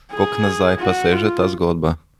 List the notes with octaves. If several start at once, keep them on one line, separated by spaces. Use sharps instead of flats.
G#4
F#4
F4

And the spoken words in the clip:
Koliko nazaj pa se že ta zgodba?